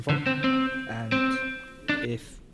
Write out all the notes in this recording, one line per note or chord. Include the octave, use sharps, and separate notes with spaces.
D3
C4
C4
C4
D4